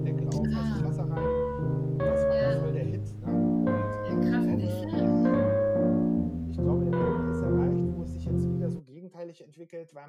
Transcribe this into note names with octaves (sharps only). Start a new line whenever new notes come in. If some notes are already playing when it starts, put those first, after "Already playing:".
Already playing: C3 D#3
D2
C3 D#3
D2 B4
C3 D#3
D2 C#5
C3 D#3
G#2
F3 A#3 D4
G#2 C5
F3 A#3 D4
G#2
F3 A#3 D4
C5
G#2 C#5
F3 A#3 D4
E2
C3 F3
B4
E2 A#4
C3 F3
E2
C3 F3